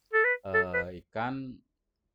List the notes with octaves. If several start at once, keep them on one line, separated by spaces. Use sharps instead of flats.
A4
B4
A4
B4